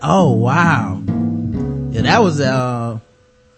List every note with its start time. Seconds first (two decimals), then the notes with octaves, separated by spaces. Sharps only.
0.19 A#2 F#3 C#4
0.63 G#2 E3 G#3 C#4
1.08 G#2 E3 A#3
1.52 C#2 C#3 G#3 B3
1.98 G#2 E3 B3
2.44 C#3 G#3